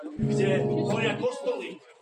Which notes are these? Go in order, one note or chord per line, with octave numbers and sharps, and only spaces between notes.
C2 A#2 C#3 G#3 A3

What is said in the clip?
kde horia kostoly,